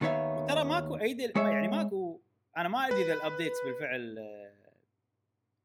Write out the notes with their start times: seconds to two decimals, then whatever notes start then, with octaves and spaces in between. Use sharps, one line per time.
0.01 D#2 D#3 B3 C#5 E5 F5
1.36 G#3 C#5 E5
2.91 B4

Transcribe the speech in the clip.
وترى ماكو اي DL... ما يعني ماكو أنا ما أدري إذا ال updates بالفعل آه،